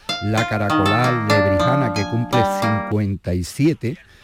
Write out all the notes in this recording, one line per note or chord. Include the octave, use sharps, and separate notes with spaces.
F5
F4
D#3
A4
A#3
D4
F3
G#5
G3
A#3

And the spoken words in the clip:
la Caracolá Lebrijana que cumple 57,